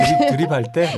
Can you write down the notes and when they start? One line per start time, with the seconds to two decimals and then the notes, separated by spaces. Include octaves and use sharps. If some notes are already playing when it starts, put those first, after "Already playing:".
Already playing: F5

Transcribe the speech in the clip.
드립, 드립 할 때?